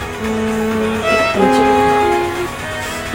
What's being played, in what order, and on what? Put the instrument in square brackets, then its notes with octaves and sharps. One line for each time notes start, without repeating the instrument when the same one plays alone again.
[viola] A3
E5
[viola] C4 [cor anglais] G#4
[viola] F4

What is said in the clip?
え大丈夫かな。